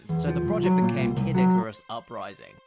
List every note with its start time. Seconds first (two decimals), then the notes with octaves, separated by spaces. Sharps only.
0.09 E2
0.27 F3
0.45 C2
0.64 F#3
0.82 A#2
0.98 C2
1.17 C2
1.35 F#3